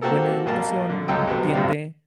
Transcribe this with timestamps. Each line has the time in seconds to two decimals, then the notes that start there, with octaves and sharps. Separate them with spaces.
0.01 A#3 C4 F#4 G4 A4 A#4
0.46 A#1 B2 A#3 A#4 A5
0.89 D3
1.08 C#2 F#2 F#3 A4 D#5 G5
1.27 C3 B3
1.54 G#1 F#2 A2 C3 D5 F5